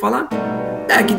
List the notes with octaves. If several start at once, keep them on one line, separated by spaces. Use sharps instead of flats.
B2 G3 A3 B3 D#4
G#3 A#3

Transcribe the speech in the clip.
falan. Belki